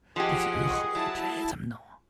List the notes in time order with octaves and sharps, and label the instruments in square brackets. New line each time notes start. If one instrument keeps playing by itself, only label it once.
[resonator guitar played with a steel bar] F3 G4 [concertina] G#4 [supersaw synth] D#5 F#5 G#5
[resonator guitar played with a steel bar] F#3 [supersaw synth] E4 A5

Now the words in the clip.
这几个就合计这怎么弄啊？